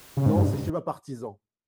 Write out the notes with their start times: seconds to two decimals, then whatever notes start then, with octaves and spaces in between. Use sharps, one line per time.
0.17 C#3
0.26 G#2
0.36 G2